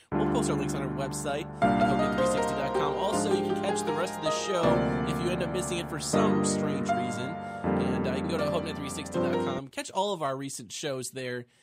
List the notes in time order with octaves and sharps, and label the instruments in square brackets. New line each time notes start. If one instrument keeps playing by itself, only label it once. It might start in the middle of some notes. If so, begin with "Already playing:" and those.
[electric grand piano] D2 D3 G3 D4 F4
[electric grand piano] C2 A#2 G3 A#3 D4 [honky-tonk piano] F5
[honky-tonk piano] F5
D#5
C5
A#4
G4
[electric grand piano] G#2 F3 G#3 D4 [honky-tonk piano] F4
[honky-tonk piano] G4
G4
G#4
A#4
D#5
[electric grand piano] D2 C3 F3 A#3 [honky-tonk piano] D5
[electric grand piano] G2 D3 G3 A#3 F4 [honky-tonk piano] D#5
[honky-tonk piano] F5
[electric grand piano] F2 D3 G3 A#3
[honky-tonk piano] D5
[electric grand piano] G2 F3 C4 F4 [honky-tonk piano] C5
[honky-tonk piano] A#4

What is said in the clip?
We'll post our links on our website at hopenet360.com. Also, you can catch the rest of the show if you end up missing it for some strange reason. And uh, you can go to hopenet360.com, catch all of our recent shows there